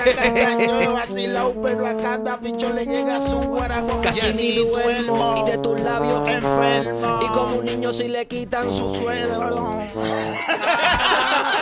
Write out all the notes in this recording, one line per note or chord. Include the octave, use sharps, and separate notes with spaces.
A#3
G3
A3
A#3
C#4
A#3
A3
C#3
C#3
D3
C#3
A#2
A#2
G2
F2
A2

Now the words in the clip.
Yo vacilado, pero a cada bicho le llega su guaraguá. Casi Yes. ni duermo y de tus labios enfermo. Y como un niño si le quitan su suegro